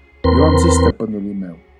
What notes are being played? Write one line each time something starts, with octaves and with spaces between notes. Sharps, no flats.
E2 C4 A#4 B4 C6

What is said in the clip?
Eu am zis stăpânului meu,